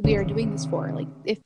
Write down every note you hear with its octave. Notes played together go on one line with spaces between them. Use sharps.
C3 D#3 C#4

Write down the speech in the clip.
we are doing this for. Like if